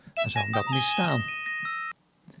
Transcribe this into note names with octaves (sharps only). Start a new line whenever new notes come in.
E5 E7
G#5 A#6
G5 D#6
A#5
G#5 G7
E7
A#6
D#7
A#6
E6